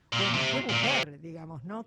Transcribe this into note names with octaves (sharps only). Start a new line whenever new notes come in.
A#2
C3
A#2
C3